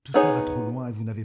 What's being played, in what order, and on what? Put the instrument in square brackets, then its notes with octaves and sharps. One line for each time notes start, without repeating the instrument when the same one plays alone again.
[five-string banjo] B3 D#4 G#4 C#5